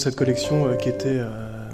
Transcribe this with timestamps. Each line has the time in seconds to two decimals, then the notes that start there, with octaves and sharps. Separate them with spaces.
0.17 G2 D5
0.44 G3 C5
0.70 G2 D5
0.97 G3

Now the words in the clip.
cette collection qui était,